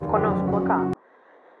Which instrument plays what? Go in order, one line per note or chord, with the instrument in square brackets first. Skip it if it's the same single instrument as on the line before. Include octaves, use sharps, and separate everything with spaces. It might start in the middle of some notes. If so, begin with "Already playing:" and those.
Already playing: [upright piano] F1 D#2
F#1 G4
C#3
F#4
F#2
F#4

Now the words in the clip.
conozco acá,